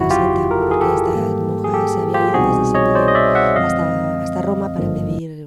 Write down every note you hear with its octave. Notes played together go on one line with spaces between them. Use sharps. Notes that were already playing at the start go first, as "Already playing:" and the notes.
Already playing: G1 F2 C#3 F#3 E4 F#4
F4 G4
A#4
A4
G#4
G4 A4
G#2 D#3 G3 A#3
G#4
G4 A4
F4 G4
C2 B2 G3 C4 D#4 F#4 G#4
C#5 D#5
C5 D5
D#5
D5 E5
E5 F#5
F#2 D3 F3 G#3 C4 D#5 F5
G#1 G2 D3 F3 A#3